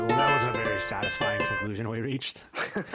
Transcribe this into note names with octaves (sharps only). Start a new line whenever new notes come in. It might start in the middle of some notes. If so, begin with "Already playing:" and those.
Already playing: F4
A4
D5
C5
C5
D5
C5
D5
C5